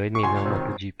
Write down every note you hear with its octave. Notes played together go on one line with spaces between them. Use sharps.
C#6
C#2 G#5 C6
C3 D#3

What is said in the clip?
hogy nézem a MotoGP